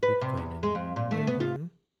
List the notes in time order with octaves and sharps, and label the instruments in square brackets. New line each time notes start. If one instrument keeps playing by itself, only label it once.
[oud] B4
C3
E2
G#3
F2
A#2
A3
B3
F4